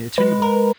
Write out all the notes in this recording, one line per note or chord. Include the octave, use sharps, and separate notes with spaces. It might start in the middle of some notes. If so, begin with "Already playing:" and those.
G#3 B4
A#4